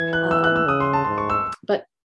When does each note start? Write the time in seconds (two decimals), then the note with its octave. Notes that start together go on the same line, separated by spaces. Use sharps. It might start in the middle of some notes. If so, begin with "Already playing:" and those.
Already playing: E3 G#6
0.13 F#6
0.31 E6
0.44 F#6
0.56 E6
0.67 C#3 D#6
0.80 C6
0.93 A5
1.05 G#2 C6
1.18 C#6
1.30 E6